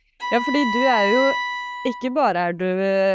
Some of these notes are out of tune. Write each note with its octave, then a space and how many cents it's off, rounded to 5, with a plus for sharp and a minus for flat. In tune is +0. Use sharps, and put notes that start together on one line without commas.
B5 -5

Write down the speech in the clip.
Ja, fordi du er jo ikke bare er du